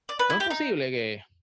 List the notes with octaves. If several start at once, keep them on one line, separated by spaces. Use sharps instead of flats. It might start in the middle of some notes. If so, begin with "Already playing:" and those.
D5
B4
E4
G4
D#4